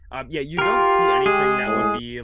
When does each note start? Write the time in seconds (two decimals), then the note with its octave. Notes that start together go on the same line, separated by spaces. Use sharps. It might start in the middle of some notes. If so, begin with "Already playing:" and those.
0.58 F4 G4 A#4
1.26 G#3 G#4
1.67 A2